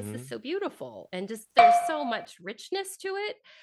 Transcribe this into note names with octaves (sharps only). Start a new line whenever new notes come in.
F5